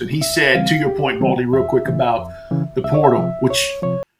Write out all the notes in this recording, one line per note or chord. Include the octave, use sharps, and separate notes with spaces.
C#2 E5
C#3 E3 G3 C4 F5
C#2 G4
C#3 E3 G3 C4
F2 E5
C#3 E3
F2
C#3 E3
C2 E5
C#5
E5
C3 F3
C2 C#5
C3 F3 C#5